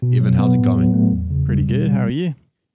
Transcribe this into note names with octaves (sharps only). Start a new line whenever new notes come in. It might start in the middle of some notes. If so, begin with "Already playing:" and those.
B2
F#3
B3
A2
F#3
A3
E2
C#3
G3
B2
G3